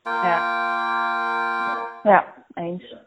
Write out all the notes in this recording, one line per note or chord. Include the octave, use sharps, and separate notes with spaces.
A#3 F4 G5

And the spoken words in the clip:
ja. Ja, eens.